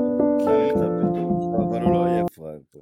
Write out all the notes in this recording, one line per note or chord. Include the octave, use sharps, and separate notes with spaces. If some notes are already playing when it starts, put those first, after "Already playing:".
Already playing: B3 D4
D4
A4
F3
F3
F3
F3
F3